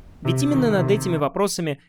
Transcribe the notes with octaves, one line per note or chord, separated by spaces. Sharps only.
C3
D#3
C3